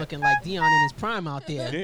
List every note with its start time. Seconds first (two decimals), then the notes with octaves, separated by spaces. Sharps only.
0.23 G#5
0.62 A#5